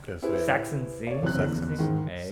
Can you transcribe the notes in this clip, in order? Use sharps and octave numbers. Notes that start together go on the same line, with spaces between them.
E4 G4 G#4 B4 C5
C#5 D5
F#1 C3 C4 F#6
E2
G#2 D#3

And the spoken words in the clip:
Que se. Saxons, sí. Los sí, sí, saxons. sí.